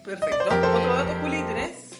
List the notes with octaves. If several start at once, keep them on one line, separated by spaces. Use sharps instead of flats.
D#5
D5
C5
F2 G4 A#4
A4 C5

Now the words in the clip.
perfecto. ¿Otro Eh, dato, Juli, tenés?